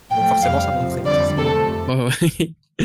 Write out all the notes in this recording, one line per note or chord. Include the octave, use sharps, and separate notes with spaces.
A2 F3 A3 G5
F2 C3 G3 F5
F2 C3 F3
F2 D3 G3 D5
F2 C3 A3 A4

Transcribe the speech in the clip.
Donc forcément, ça monte très vite. Bon, ouais.